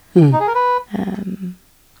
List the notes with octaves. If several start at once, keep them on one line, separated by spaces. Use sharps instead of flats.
D#4
G#4
A#4
B4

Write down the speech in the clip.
Mm. Ehm,